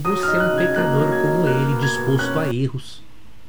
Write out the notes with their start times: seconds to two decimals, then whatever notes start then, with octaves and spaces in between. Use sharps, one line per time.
0.05 F#3 D#6
0.23 F6
0.28 D#4
0.40 F#6
0.53 C#3 G#6
0.76 A#3 F#6
1.00 F#3
1.12 G#6
1.23 D#4
1.47 A#3 F#6
1.71 B2
1.83 G#6
1.96 B2
2.19 C#4 F#6